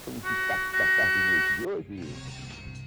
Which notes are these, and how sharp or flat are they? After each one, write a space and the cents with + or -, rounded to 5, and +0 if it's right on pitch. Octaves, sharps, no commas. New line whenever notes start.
F#4 +25
F#4 +30